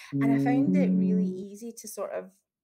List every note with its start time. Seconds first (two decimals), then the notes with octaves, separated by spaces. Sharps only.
0.13 C#3
0.67 F#3